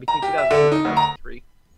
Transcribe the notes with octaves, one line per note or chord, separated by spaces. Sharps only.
A#5
G4
E5
D3
D#4
D2
A#5